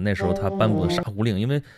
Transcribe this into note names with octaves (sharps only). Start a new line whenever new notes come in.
G3
G3
F3
D#3
F3